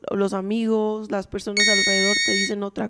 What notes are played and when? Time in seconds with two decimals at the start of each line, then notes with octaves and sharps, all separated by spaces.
1.57 A#6 C#7